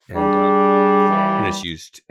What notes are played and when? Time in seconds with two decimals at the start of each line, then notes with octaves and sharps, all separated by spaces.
0.16 G3 D4 G#4
1.08 D#2 E3